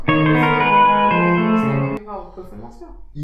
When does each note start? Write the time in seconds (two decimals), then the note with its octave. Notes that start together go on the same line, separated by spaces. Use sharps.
0.08 D#3 C#5
0.26 C5
0.35 B3
0.43 A#4
0.60 G#3 B4
0.85 G#3
1.11 F3 C5
1.37 A3
1.63 C#3